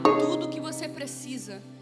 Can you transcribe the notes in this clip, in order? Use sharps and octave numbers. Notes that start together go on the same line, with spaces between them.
D#4 G#4 C#5